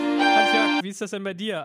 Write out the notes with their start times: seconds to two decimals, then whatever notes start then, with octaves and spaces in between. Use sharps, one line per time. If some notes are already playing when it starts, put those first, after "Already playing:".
Already playing: A#3 D4 F4
0.19 G5